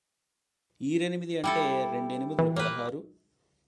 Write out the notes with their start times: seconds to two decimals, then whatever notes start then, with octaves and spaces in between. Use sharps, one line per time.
1.44 G3 E4 A4
2.38 E3
2.56 A#3 B4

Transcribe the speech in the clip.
ఈరెనిమిది అంటే రెండెనిమిదిలు పదహారు